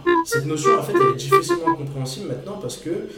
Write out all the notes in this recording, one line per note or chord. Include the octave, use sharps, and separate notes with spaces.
F4
E4
A#4
G4
F4
G4
G4
F4
E4